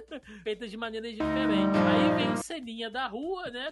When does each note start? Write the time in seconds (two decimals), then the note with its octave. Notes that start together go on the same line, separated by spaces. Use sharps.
1.20 D2 D#4
1.46 G3
1.74 G2 A#2 F3 D#4
2.21 A#3